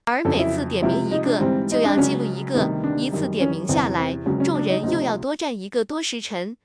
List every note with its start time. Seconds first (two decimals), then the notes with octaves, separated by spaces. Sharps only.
0.25 F2 C#3 F#3 A4
0.39 E4
0.82 C#2 C3 F3 E4
1.11 D#4
1.25 D4
1.40 G#2 E3 G3 C4
1.72 D#4
1.85 D4
1.97 C#2 C#3 F#3 C#4
2.54 D2 C3 D#3 G3 B3
2.84 D4
3.12 F#2 D#3 G3
3.40 C#4
3.69 E2 C3 E3 G3 C4
3.98 C4
4.26 C#2 C#3 F#3
4.40 C#4
4.55 D4
4.70 D#4
4.83 D2 C3 F3 D#4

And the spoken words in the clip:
而每次点名一个，就要记录一个，一次点名下来，众人又要多站一个多时辰。